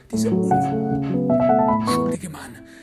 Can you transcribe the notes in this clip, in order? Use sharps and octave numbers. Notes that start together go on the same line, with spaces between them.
A2
F#3 A3
C#3 F#5
A3
C#3
F#3 B3
B2 E5
E5
A3 F#5
A5
A2 B5
E3 B3 C#6